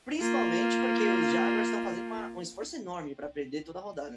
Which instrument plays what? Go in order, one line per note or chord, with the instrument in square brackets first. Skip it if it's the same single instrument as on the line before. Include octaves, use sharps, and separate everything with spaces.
[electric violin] A#3 F4